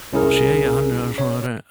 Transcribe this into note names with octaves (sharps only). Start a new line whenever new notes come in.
C2 C#4 E4 G#4 A#4
C#5